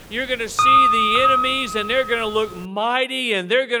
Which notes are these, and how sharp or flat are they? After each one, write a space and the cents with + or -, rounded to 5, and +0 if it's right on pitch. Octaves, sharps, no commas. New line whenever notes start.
D#6 -15
D#6 +35